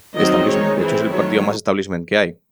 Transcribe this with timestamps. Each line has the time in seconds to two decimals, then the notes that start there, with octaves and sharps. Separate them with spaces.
0.15 D#3 F#3 C4 D#4 D#5
0.47 D#3 G#3 D#4 C#5
0.79 E3 C4 E4 G#4
1.10 D#3 F#3 A3 C#5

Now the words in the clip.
establishment. De hecho, es el partido más establishment que hay.